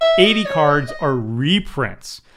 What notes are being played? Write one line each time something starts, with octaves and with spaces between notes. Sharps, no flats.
E5
D#5
C#5
D#5
D#5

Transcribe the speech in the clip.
80 cards, are reprints.